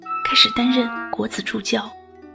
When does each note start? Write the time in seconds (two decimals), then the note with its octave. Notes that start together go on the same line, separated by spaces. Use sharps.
0.06 E6
0.60 A#3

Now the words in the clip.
开始担任国子助教，